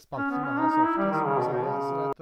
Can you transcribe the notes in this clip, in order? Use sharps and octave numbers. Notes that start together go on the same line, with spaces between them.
C#4
B3
C#4
D#4
D#4
E4
G3
D#3
C#3
B2
B2
C#3